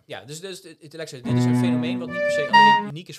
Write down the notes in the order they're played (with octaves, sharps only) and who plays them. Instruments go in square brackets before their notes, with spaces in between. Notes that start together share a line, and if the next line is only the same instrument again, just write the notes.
[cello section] B2
D5
[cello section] G#3 [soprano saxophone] A#5